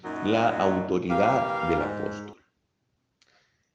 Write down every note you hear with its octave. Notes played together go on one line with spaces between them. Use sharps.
F#2 A#2 F#3 D#4
E3 A#3 G4 F5
G#2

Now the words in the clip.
la autoridad del apóstol.